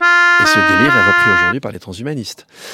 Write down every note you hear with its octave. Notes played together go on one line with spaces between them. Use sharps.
F4
D#4
F4